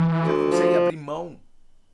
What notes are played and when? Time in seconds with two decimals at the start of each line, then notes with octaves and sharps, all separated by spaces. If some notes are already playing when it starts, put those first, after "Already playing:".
Already playing: E3
0.22 D2
0.50 F3